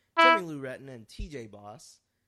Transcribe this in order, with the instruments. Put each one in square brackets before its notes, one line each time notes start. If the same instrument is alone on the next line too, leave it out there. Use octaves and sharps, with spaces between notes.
[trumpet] E4